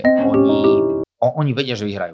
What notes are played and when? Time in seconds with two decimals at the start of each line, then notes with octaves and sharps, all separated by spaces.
0.04 C4 D#5
0.19 C#4
0.34 C#4 G4
0.49 D#4
0.64 E4 G4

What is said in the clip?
oni, oni vedia, že vyhrajú.